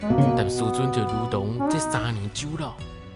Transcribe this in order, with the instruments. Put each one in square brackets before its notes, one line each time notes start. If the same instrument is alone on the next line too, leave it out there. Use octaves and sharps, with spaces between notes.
[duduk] G#3
[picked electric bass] B2 [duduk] A#3
[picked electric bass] C#3
B2
[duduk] B3
C#4
D#4